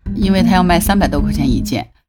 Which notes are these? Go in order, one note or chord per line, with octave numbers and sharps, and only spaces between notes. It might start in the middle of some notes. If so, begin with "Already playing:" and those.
G3
G#3
A#3
G#3
G#3
G#3
G3
G#3
A#3
G#3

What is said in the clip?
因为它要卖三百多块钱一件。